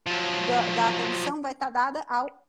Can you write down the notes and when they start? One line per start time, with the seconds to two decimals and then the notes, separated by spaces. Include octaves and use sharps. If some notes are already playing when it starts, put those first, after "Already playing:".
0.07 F3 F#3